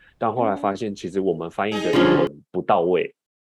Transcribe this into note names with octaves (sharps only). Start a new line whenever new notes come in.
D#4 G#4
D3 F3 C#4